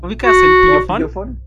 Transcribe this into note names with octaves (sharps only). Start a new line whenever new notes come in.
F#4